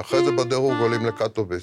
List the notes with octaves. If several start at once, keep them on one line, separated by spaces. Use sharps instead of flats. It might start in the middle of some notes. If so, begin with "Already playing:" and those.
F4
D4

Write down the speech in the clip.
אחרי זה בדירוג עולים לקטוביץ,